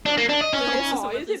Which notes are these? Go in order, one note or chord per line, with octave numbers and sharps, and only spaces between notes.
D4
A#3
D4
D#5
C#4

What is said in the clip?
från här. Men vi Också har som ju att vi typ